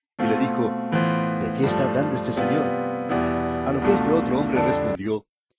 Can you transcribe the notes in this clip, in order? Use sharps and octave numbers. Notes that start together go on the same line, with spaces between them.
B2 A3 C4 F4
A2 E3 B3 F4 C5
G2 F3 A3
C3 G3 B3 F4 B4
E2 B2 G3 B3 E4
C2 B2 A3 D4 F4
F2 D3 G3 D4 A4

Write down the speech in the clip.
y le dijo, ¿De qué está hablando este señor? A lo que este otro hombre respondió,